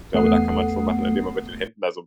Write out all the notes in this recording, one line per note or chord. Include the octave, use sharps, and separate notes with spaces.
E2 A3 B3 F#5 D#6 C7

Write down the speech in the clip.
Ich glaube, da kann man schon machen, indem man mit den Händen da so ein